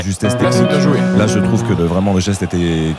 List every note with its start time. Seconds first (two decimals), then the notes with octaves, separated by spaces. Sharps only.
0.24 B2 D#5
0.40 B2 C#5
0.54 F#3
0.65 F#3 D#5
0.85 B2
0.99 F#3
1.14 B2
1.28 F#3
1.43 A#2
1.58 A#2